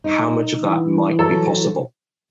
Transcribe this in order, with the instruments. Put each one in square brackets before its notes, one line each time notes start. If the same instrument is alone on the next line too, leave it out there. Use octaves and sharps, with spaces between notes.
[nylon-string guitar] D#4
[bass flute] E3
[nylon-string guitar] F#3 E4 [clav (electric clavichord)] A4